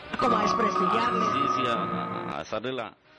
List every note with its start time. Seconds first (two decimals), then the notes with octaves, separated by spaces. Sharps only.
0.19 D#6
0.26 F#3 D6
0.43 F#3 C#6
0.59 F#3 D6
0.76 F#3 D#6
0.93 A#2
1.07 F#3 D#6
1.21 D6
1.26 A#2
1.34 D#6
1.42 A#2
1.58 A#2
1.75 F3
1.92 F3
2.09 F3